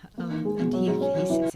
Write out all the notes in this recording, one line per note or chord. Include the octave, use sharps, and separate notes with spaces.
A#3
D#3
G#3
B2
F#3
G#2
C#4
F#3
E3